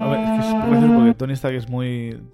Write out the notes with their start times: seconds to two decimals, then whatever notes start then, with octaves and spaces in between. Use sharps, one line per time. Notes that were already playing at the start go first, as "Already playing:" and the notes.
Already playing: A3
0.63 A#3